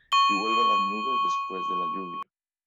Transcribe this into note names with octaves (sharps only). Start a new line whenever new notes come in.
C#6 G7